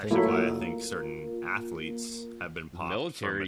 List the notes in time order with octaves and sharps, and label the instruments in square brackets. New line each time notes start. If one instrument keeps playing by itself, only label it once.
[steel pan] F#3 A3 E4 [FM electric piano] A#3 F4 A#4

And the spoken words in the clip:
actually think, why I uh, think certain athletes have been popped. military